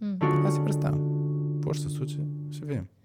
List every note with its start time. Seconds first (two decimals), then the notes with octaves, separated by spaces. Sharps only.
0.21 D3 G#3 C#4 D4 F4 F#4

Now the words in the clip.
Така си представям. Какво ще се случи? Ще видим.